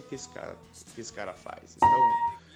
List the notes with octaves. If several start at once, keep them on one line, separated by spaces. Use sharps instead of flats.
A#5